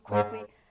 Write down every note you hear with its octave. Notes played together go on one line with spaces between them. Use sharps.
G#2